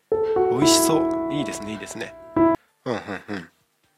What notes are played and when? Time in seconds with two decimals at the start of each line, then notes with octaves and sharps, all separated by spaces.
0.12 A4
0.36 F#4
0.62 E4
2.36 E4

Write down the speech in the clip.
う。美味しそう。いいですねいいですね。うんうんうん。